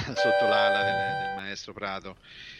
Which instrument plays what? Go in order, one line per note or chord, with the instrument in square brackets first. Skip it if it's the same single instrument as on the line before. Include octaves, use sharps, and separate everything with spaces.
[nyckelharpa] B4 G5 [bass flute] D5